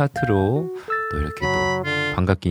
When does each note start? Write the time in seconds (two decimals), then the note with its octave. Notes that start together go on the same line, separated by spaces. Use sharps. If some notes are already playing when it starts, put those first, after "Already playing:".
0.14 D2 F5 G6
0.56 F#4
0.88 A4 E6 A6
1.42 F#2 C#3 F#3 B5
1.85 D3 F4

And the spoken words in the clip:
하트로 또 이렇게 또 반갑게